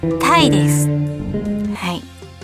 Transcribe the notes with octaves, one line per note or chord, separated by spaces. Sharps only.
E3
D3
F#1
G#3